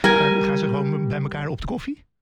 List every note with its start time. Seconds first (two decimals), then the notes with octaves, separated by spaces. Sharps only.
0.04 G3 A#4 G#5